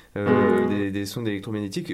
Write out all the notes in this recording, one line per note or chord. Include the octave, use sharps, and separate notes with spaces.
B2 G#3